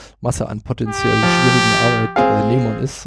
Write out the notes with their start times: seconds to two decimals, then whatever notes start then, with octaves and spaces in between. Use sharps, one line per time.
0.88 G4
1.23 F3
2.16 C4 G#4 F5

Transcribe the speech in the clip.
Masse an potenziell schwierigen Arbeitnehmern ist.